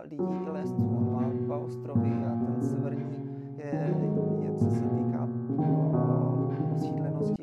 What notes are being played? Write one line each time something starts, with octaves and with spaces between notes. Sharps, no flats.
F#3
B2
A#2
B2
A#2
B2
A#2
B2
C#3
D#3
F#3
G#3
G#3
A#2
B2
C#3
D#3
C#3
B2
C#3
D#3
D#3
G#3